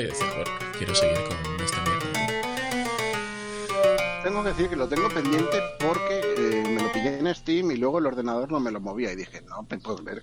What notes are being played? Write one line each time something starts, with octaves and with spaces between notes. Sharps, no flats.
C#3
G3
F3
F#3
F#3
G#3
G3
F3
D#3
E3
D#3
E3
F#3
E3
D#3
A3
A3
B3
C4
B3
A#3
A3
G#3
G3
F#3
F3
E3
E3
D#3
C#3
D3
F3
F#3
G3
G#3
G#3
A3
A3
A#3
C4